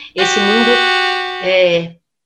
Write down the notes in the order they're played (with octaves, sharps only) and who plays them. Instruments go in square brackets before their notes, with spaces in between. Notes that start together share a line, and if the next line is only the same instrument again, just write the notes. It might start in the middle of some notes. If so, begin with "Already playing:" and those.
[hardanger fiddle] F#4 G4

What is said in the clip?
Esse mundo é,